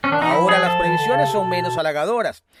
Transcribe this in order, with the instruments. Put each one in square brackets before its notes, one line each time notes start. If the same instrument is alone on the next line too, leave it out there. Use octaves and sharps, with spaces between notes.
[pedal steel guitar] C#4
[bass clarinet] D#3 [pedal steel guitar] D4
[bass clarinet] E3 [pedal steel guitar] D#4
[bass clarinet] F3 [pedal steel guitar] E4
[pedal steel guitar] G#4
A4
[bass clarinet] E3
D3
C#3
C3
B2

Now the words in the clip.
ahora las previsiones son menos halagadoras.